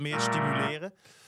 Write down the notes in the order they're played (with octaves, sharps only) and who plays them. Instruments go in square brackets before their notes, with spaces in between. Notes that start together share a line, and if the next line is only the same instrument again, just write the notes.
[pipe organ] A#2 G3 A3 A#4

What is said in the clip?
meer stimuleren.